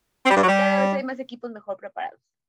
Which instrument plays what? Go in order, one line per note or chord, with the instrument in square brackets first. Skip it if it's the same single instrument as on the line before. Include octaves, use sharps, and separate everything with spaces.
[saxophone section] C4
G3
G2
F#3
G3